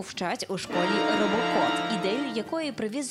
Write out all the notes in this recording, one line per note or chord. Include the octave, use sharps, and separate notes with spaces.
D3 F3 D#4 E4 F5 A#5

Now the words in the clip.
вчать у школі Робокод, ідею якої привіз